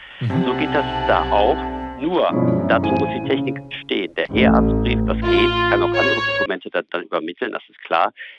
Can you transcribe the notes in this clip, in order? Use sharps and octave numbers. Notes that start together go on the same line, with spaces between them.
B1 C3 D5 F#5 G#5 A5
G2 B2 F3 G#3 C#4 E4
F#2
A1 C5 G#5 D#7
C#3
A1
F4
C#5